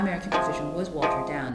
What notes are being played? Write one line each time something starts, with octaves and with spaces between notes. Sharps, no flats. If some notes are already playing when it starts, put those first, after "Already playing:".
Already playing: C#4
C3 F3 G#3
C3 F3 G#3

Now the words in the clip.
American provision was watered down